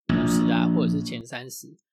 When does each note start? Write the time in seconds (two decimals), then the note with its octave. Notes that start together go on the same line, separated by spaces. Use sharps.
0.09 A#1